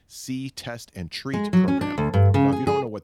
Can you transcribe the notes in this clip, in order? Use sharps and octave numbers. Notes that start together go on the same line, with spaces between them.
G#3
F#3
C#4
D4
D2
G2
C#3
G#4
G#4